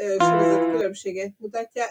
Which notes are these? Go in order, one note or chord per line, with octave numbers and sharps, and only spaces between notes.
E3 F4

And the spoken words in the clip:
sorozat különbséget mutatja.